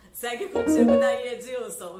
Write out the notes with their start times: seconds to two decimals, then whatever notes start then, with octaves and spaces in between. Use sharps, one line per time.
0.55 A#4
0.66 D#4
0.77 A#3
0.88 C#5